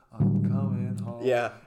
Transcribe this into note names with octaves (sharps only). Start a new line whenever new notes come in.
A2 D3 F#3 G3